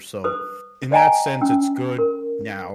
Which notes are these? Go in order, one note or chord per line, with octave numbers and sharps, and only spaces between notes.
B4 C5 D#6
C5 D5 D#5 G5 G#5 A#5
C#4 G5 E6
A#4